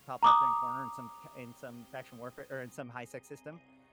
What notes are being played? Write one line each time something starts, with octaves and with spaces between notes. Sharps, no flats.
A#5 D6 D#6